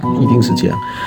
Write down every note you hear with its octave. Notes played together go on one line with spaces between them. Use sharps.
B2 B5
C#3
B5
B2
A#5
B5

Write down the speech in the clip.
一定是这样。